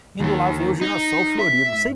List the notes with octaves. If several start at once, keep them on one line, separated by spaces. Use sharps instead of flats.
D#2 D#3
D#4
E5